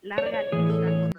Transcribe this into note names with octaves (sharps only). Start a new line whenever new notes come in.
C#5
D5
C#5
A2 E3 G#4
A4
C#5